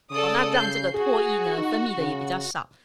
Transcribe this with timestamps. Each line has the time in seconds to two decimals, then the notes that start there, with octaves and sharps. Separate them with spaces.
0.11 C#3 A4 D5 D#6
0.55 G6 C7
0.94 F#4 G#4
1.58 D#4
1.97 C#3